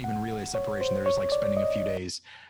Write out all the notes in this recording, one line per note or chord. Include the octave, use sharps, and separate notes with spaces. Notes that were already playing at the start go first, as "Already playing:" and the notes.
F#5
C#5
C5
C#5
D5
D#5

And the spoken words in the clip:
even really a separation they're just like spending a few days